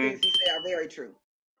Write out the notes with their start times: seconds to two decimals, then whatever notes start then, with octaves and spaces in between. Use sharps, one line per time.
0.23 G7
0.34 G7
0.46 F#7